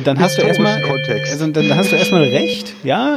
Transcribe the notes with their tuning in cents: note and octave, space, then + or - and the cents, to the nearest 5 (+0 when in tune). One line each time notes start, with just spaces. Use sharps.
D3 +0 C5 +15
G#3 -10 B4 +0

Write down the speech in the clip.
dann hast du erstmal also dann hast du erstmal recht, ja.